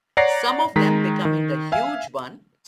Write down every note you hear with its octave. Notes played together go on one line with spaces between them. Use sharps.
C#5 D5 F#5 A#5 A#6 C7
D#3 G#3 A#5 B6
D#3
E5 F5 G#5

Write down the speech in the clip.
some of them becoming the huge ones